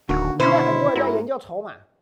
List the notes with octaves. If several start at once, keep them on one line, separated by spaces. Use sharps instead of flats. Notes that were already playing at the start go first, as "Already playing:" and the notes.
D1 D3 D#3 A#3 F#4
B2 C#4 E4 C5
G#2 E4 F#4 A#4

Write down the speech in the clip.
现在很多人在研究筹码。